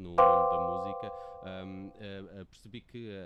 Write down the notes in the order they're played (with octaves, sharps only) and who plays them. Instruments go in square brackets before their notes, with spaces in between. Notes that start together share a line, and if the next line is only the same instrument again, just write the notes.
[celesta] B4 C5 F5 G5 C6 D6